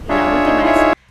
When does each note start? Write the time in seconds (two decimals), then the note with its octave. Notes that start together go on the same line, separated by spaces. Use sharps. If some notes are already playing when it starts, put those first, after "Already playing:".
0.09 D4 F4 G#4 C#5 E5
0.27 D4
0.45 D#4
0.62 E4 F4 G#4 C#5 E5
0.76 D#4